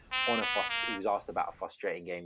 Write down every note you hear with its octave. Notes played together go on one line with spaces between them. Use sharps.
C4
B3
A#3